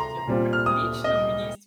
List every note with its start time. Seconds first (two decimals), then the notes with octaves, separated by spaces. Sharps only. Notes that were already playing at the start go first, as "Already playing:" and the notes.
Already playing: A#5 C6
0.27 A#2 G3 C4 F4
0.53 F6
0.66 D#6
1.04 D#5